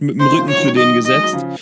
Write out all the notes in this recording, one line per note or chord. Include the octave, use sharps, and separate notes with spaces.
C3 D#3 C5
D#3
C#3 F3
C#5
D#3 F#3
D#5
D#5
G#3
F#3
C#3 F3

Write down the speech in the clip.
mit dem Rücken zu denen gesetzt